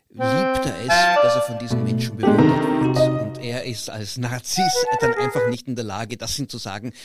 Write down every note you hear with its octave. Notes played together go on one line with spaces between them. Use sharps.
C4
F5 A5
D5
B2 A3
G#3 D4 G4 A4
C3 D#3 A#5
C3 D#4 F#4
D#5
F#5
B4
A5
A#4
G#4
B4